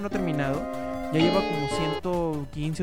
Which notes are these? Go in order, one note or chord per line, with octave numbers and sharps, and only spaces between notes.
C4 F#4 G4 C5 D#5 F5
A3 D4 G#4
D3 F4 A4 C5 C6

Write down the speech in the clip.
no ha terminado, ya lleva como 115